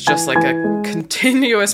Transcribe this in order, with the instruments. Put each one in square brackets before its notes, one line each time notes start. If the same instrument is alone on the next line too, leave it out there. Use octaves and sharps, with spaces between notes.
[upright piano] E3 G#5 G#6
E3 G#5 G#6
G#3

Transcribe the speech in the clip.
just like a continuous